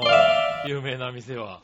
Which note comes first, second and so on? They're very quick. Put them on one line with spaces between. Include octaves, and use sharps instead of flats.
C6 D5 F5 E5